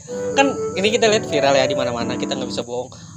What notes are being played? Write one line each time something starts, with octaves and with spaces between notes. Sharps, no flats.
F#2 D3 G3 B4
A4
A4
B4
C5
E2 B2 A3 D4 F#4 C5
E5
D5
G2 D3 A3 E4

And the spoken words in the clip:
Kan ini kita lihat viral ya di mana-mana, kita nggak bisa bohong.